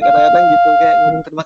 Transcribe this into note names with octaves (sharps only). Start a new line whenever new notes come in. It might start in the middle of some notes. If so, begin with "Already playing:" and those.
F5